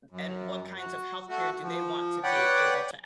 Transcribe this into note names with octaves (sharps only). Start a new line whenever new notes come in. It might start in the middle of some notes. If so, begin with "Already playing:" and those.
F#2
F#4
A3 F#4
F3
B4 C#5 D5 F#5 G5